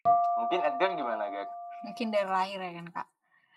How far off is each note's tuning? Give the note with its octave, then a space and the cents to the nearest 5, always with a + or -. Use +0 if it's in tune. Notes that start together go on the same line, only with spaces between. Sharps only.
F5 +0 D6 +0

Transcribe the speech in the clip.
mungkin Edgar gimana Gar? Mungkin dari lahir ya kan kak?